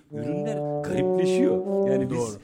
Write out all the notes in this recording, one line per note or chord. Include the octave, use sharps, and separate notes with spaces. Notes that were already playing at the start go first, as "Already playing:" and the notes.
D3
F#3
G3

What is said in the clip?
ürünler garipleşiyor. Yani biz Doğru.